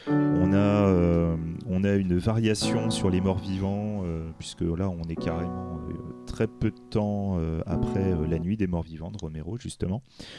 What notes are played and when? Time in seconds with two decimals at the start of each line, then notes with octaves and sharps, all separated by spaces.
0.07 D3 F#3 D4 A4
2.61 A2 E3 B3
5.17 B2 F#3 B3 F#4
7.72 B2 A3 F#4